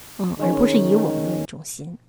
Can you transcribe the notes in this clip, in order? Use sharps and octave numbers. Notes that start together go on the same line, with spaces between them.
D#3 G#3 C#4